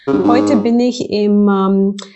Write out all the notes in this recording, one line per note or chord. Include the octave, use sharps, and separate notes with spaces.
C#3
G2
F#3
G#2